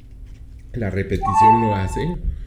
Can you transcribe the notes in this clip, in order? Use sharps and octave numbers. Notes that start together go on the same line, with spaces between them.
G5
C#6
A5